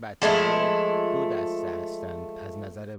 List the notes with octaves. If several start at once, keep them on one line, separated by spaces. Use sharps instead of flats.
F3 G#3 A3 E4